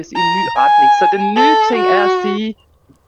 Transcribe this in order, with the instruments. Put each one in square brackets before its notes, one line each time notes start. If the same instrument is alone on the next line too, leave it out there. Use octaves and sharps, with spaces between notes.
[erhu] A#5
G#5
A4
F#4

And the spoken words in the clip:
os i en ny retning. Så den nye ting er at sige,